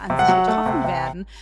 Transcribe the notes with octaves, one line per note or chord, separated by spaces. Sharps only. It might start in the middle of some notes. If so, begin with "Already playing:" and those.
C3
F#5
F#3
A3
C3
C3